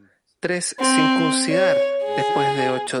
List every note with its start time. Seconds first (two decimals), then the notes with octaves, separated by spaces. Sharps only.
0.79 C4
1.49 C#5
2.03 G#4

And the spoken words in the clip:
Tres, circuncidar después de ocho